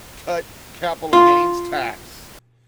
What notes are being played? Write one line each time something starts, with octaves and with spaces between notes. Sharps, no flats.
F4